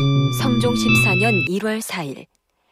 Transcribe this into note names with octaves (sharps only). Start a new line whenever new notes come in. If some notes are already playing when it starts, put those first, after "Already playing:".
Already playing: C#3 D6
B2
A2
A2
B2 E6
B2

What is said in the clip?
성종 14년 1월 4일